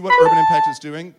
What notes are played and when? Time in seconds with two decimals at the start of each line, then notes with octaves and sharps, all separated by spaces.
0.10 B5
0.17 B4
0.25 A5